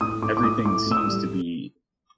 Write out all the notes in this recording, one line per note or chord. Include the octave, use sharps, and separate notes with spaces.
A2 D#6
A2 D6
D6
A2 D#6
A2 D6
A2
E6
D#6
G3